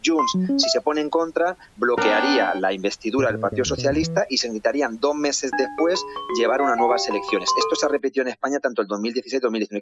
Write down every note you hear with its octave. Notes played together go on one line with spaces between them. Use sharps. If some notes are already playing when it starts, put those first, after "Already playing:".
C6
F#3
C#4
E5
B3 C#4 D4 A#4 G5
A#2
A2
G#2
D#2
B2
D#2
E3
D4
G#4
B5
C#6
F#4
F5
G5
G4
B5
C#6
C6
A4